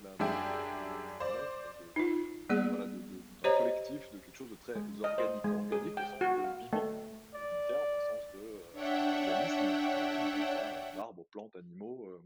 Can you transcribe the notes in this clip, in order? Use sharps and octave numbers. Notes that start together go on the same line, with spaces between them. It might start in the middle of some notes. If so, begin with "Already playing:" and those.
F#2 G3 D4 G#4 E5 G5
C5 D5
D#4 F4
G3 A#3 B3 G#4 D5
G4 C5 C#5 D#5 A#5
G#3
D#5
C5
G#3
G#4
G5
F#4
F5
A3
D5
D4 C#5 E5 F#5 G5